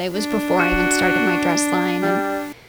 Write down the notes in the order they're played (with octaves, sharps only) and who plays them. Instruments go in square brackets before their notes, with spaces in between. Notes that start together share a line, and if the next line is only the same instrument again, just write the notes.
[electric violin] D4
[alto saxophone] F#4
G3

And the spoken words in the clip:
It was before I even started my dress line. And